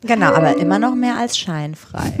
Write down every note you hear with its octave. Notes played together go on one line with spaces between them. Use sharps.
C#4
C#5
B4
E5
D4